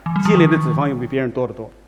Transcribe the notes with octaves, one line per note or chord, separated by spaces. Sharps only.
E3
G3
F3
D#3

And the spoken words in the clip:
积累的脂肪又比别人多得多。